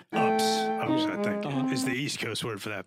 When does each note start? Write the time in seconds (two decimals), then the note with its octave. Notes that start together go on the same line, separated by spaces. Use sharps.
0.13 A3 G5
0.87 D#4
1.18 G#3
1.51 C4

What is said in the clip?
ups, ups. Yeah. I think Uh-huh. is the East Coast word for that.